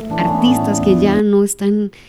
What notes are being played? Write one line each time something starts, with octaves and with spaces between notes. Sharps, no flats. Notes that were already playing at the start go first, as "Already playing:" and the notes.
Already playing: A3
E3 D4
C#4
A3 B3
C#4
A2 B3 D4
E3
E2
D3